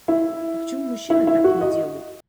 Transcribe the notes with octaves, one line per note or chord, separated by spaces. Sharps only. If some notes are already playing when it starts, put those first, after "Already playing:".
E4
E4
E4
F#4
D#5